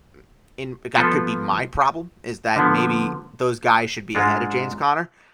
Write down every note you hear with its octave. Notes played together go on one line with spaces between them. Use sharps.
F3 B3 F4 A4
D3 F3 B3
G#2 G#3 D4 F4